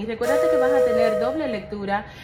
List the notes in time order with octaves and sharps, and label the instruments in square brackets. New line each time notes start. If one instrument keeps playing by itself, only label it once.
[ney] B4 [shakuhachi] D#5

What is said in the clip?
Y recuérdate que vas a tener doble lectura